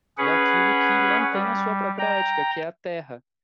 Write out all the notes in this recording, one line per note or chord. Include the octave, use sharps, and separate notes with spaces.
C#4 G#4 B4 F#5
G3
G5 A#5